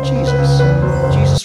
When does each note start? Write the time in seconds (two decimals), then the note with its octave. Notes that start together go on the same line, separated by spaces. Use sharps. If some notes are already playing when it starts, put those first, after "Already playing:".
Already playing: C#2 C5
0.15 C#2
0.27 B4
0.38 C#2
0.59 E2 B4
0.82 F#3 C5
1.03 F#1 C5